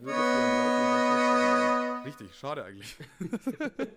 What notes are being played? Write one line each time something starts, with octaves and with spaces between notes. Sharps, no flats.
B3 C#5 D#5